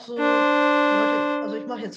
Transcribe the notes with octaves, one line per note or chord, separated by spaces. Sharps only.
D4 C5